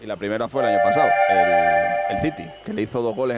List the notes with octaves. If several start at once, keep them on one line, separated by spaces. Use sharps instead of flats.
D5 F5 G5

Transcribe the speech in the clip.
Y la primera fue el año pasado, el, el City, que le hizo dos goles